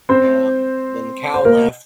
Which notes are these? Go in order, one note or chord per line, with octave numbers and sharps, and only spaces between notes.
C4 C5
C5
A#3 A#4